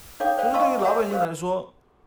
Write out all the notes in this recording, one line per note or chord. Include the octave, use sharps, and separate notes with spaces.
D#4 A4 C#5 F5 G5 D6
C5 D5 F5 G5
D#5 F5 A5 C6 C#6 E6
A#4 C#5 E5 F#5 G#5
F#4 G#4 A#4 C5 F5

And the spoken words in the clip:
就是对于老百姓来说，